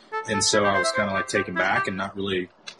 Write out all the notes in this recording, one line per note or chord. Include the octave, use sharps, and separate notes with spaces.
A4
A4
E4
G4
C5
E5
C5
G4
G4
E4
G4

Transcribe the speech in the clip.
And so I was kind of like taken back and not really